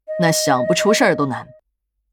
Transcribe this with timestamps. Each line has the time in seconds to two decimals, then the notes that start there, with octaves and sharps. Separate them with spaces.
0.08 D#5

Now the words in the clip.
那想不出事儿都难。